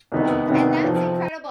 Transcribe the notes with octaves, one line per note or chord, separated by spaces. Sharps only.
C2 C3 D#3 B3 D#4
C2 C3 D#3 B3 D#4
C3 F3 C4